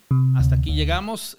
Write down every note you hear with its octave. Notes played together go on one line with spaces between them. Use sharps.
C3
D2
D2